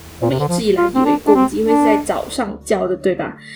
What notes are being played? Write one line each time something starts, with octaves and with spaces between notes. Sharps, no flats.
A#2
C3
D3
F3
F4
C4
D4
D4
C4
D4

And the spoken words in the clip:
我们一直以来以为公鸡会是在早上叫的，对吧？